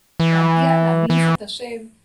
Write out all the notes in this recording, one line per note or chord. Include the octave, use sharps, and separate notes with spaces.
E3
E3